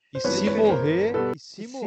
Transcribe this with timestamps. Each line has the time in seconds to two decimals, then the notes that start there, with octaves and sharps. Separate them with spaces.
0.15 C5
0.24 G1 G2 E3 G#3 C4 B4 C#5
0.47 B4 C#5
0.69 A#4 C5
1.14 B2 G3 B3 A4 B4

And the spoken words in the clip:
E, e se morrer, e se, e morrer.